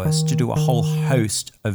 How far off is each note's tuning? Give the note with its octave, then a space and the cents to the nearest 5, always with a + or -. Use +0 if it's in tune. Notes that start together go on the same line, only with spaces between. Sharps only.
D#3 +20
D#3 -10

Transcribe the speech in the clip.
us to do a whole host of